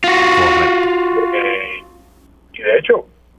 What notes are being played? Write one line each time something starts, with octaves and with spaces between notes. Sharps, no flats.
F4 F#4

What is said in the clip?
Correcto. Eh, y de hecho,